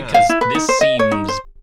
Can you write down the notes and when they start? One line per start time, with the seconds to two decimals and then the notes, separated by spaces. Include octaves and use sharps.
0.14 F5
0.29 E4
0.41 B4
0.55 D#4
0.69 C5
0.81 D#5
0.99 C#5
1.11 D#4
1.28 C5